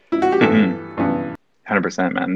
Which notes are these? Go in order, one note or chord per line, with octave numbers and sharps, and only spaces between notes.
E4
F#4
G4
G2 E3 B3 A4
G2 E3 B3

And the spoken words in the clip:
hmm Hundred percent, man.